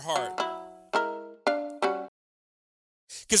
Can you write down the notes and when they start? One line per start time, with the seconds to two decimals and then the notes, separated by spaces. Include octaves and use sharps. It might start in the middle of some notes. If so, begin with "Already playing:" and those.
0.16 F#3
0.38 F#3 E4
0.93 G#3 E4 A#4
1.47 D4 F5
1.82 G3 C#4 F#4